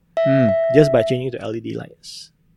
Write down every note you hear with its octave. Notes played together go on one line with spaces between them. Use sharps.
E5
E5